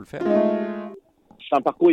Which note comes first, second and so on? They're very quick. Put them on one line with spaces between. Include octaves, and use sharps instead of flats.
F4 G#3 D#4 A3